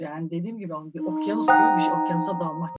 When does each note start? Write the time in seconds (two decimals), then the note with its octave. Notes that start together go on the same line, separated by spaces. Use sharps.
0.97 D#4
1.48 C5 F#5 G5 A#5 D#6 F#6